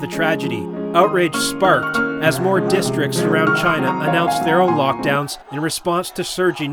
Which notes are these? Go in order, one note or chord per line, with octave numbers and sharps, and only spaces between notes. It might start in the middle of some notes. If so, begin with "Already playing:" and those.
Already playing: F3 A#5
G#3 C#4
F3
G#3 C#4
D#3 C6 D#6
A#3 C#4 C#6 F6
D#3 F6
F#6
C#6 F6
A#3 C#4 C#6 F6
C3
F3 G#3 C#4
C3
F3 G#3 C#4
D#3 C#6 F6
F6
C6 D#6
F#3 C4
A#5 C#6
D#3 C#5 F5
F5 G#5
F#3 C4
F#5 A#5
A#2 G#5 C6
A#5 C#6
G#3 C4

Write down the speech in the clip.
the tragedy. Outrage sparked as more districts around China announced their own lockdowns in response to surging